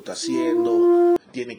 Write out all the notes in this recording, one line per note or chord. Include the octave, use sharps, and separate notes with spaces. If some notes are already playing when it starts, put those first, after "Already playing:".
E4
E4
F4
F4